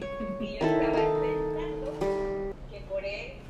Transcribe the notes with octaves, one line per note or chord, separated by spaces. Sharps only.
C#5
D#3 E4 A4
D#4 A4
G3